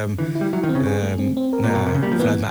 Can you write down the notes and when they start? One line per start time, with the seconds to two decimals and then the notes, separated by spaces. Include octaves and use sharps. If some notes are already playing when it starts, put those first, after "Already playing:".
0.18 D3 E3
0.35 E4
0.41 G3
0.53 F#3 E4
0.63 D#3
0.69 C4
0.75 C#3
0.87 G#4
1.02 A3
1.19 C4
1.37 C4
1.53 A#4
1.64 A#2
1.70 A#4
1.75 B2
1.86 C3 A#4
1.95 C#3
2.03 G3 A#3
2.12 F3
2.19 E3 B3